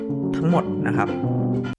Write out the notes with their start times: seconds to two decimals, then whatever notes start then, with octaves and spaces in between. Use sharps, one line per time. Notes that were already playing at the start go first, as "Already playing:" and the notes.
Already playing: A3 C#4
0.09 C#3
0.22 F#3
0.37 A3
0.51 F#3
0.65 G2
0.80 D3
0.95 F4
1.09 C4
1.23 B2
1.38 G3
1.53 G4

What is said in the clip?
ทั้งหมดนะครับ